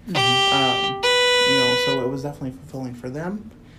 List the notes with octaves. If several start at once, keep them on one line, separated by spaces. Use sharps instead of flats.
G4
B4